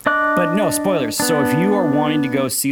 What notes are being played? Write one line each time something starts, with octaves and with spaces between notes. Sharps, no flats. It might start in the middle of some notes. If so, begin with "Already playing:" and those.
D4 D#5 D6 F#6
B3 D4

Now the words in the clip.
But no, spoilers. So if you are wanting to go see